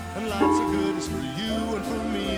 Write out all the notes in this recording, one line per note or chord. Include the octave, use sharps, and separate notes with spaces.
D4 D#4 F4 G4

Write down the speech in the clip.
And lots of goodies for you and for me.